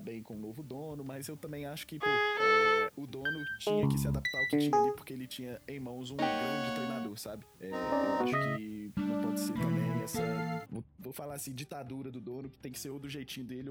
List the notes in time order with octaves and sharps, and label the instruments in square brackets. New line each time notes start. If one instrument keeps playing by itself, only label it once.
[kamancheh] G#4
A4
[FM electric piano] G6
G#3
C#2
B6
D3
G#4
[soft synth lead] A#3 [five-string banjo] D#4 G4 [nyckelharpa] C#5 F#5
[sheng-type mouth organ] C4 D#4 A#5
[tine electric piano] C#4 D5
B3 F#4
[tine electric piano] C#3 D#6 A#6 [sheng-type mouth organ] D#5 E5
[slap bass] G3 A3 [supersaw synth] D4
[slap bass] B2 A3 A#3 [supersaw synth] E3 B5
[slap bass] E3 A#3 [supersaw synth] A4 F5 C7